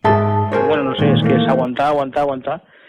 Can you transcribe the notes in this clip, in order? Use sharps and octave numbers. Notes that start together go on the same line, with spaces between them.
G#2 G#4 E5 A5 C6
G#4 A#4 C5 C#5
A#2 D#3 G#3
E3 A3 A#3